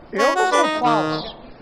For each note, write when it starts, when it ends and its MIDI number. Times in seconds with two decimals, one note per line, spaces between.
0.18 0.31 61
0.36 0.48 66
0.52 0.63 62
0.52 0.63 71
0.63 0.78 63
0.84 1.16 51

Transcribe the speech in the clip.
eu não sou falso.